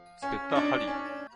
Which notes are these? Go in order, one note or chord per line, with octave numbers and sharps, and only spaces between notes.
C#4
D#4
D4
C#4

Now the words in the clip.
つけた針